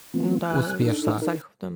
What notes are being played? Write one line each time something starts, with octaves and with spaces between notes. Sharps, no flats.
E3 A3 B3 C4 F4
G#5 F#6
D4 D#4 A4
D#4 A#4